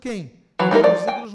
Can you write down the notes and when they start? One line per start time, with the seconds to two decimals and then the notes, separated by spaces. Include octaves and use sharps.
0.59 E3 F#3 B5
0.71 G3 D#4 E4 A#4
0.84 F3 D5
1.07 G5 G#5